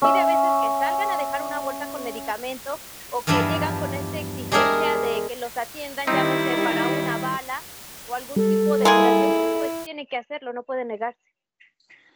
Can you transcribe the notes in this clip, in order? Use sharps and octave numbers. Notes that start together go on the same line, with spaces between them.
C#4 E5
E2 G2 F3 D4 E5 B5
G#3 D4 G4 G#4 A#4 E5
D#3 G3 C4 D#4 E4
G3 A4
G#3 A#3 E4 G#4